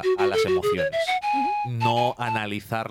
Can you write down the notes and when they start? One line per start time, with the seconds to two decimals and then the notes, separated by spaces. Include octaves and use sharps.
0.03 F#4
0.18 F#4
0.33 A4
0.47 F#4
0.63 G#4
0.77 C#5
0.92 E5
1.07 F#5
1.22 G#5
1.81 A5
1.96 G#5
2.26 A5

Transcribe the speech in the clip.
a las emociones. No analizar